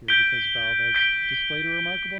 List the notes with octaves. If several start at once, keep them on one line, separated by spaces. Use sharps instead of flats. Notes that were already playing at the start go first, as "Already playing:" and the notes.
G6 B6 D7 G7
G6 B6 D7 G7